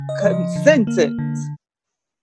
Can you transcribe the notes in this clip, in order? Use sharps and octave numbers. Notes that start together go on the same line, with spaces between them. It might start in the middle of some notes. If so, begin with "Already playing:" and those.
Already playing: C#3
D#5
F3 D5
D#5
D3
A#3
D3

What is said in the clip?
consented